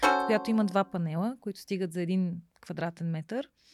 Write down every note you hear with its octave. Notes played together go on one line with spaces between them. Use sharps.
C#4 F#4 A4 C5